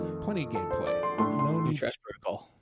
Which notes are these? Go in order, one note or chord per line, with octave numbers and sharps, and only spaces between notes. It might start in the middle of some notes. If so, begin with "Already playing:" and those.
Already playing: F2 D#3 A3
A4
C5
D5
C6
A2 A3 D4 C6
C6